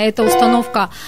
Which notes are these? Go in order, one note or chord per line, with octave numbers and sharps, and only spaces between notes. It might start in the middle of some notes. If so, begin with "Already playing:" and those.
F4 B4 F#5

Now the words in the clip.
Это установка,